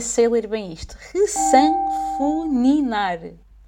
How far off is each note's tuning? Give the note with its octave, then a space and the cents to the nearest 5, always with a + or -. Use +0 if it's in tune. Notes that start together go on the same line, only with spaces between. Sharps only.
D#4 +0 G5 +0